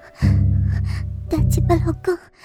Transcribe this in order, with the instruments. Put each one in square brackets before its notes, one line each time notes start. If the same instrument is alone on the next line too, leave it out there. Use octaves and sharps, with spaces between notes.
[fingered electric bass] C#2 G2
F#1 B1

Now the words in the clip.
：“大鸡巴老公，